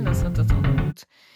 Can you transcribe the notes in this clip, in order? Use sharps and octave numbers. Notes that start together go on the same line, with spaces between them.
F2 C3
F3
A2
G2 C#3
C#3 C4
D3